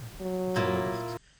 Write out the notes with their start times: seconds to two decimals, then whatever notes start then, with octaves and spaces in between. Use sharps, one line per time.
0.21 F#3
0.56 A#2 A#3 E4